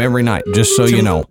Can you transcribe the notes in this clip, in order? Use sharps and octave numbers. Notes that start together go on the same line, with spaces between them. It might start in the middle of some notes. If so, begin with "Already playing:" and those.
Already playing: B4
G#4
G4
G#4
A#4